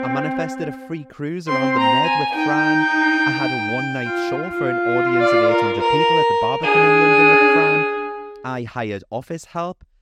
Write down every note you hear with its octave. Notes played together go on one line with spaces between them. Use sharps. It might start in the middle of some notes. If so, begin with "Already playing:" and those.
Already playing: C4
C4 C6
A#5
G#5
D#4 G5
F4
F4
D5
A#4
A#4
D4 G#4